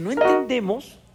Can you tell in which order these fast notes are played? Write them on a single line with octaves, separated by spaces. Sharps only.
A#4 D#5 F#4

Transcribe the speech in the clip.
no entendemos,